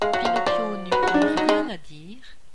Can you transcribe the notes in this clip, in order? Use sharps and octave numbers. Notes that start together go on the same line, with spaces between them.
G#3 F5
F#3 F#5
F3 F5
F#3
F3 D5
F#3 B4
F#3 F#4
D4
G#3 D#4
F#3 D#4
G#3